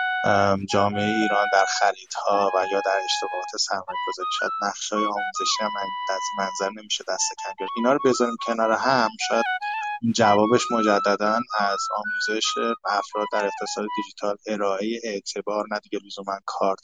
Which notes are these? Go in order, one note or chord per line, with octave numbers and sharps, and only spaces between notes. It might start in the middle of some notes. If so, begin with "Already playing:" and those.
Already playing: F#5
G#5
F#5
F#5
G#5
A5
G#5
A5
B5
D#6
F#6
E6
C#6
F#5
D#6
C#6
B5
A5
A5
A5
C#6
B5
C#6
E6
D#6
C#6
B5
A5
F#5
G#5
F#5
G#5
A5
G#5
B5
C#6
D#6
E6
D#6
E6
E6
D#6
C#6
D#6
E6
F#6
D#6
C#6
B5
B5
A5
F#5
G#5
B5